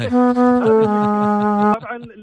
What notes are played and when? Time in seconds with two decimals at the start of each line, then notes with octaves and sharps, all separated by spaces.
0.09 B3
0.35 B3
0.60 B3
0.64 A3
0.85 G#3